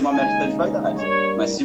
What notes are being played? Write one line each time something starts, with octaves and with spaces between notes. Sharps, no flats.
D#2 C#3 G#3 D#4 G#5
G2 G3 A#3 C#5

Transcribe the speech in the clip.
uma métrica de vaidade. Mas se